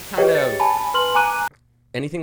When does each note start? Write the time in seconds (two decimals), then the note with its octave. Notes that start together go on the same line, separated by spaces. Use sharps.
0.18 G4 G#4 B4 C#5 D#5 G5
0.35 A6 C#7
0.60 G#5 A5 B5
0.94 B4 C6 F6 F#7
1.15 G#5 A#5 D6 F#6 D#7